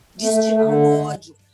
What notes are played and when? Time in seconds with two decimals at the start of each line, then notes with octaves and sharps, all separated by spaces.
0.21 A3
0.31 A3
0.41 A3
0.52 A3
0.62 D3